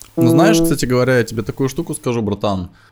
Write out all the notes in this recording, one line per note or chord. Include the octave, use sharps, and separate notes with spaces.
E3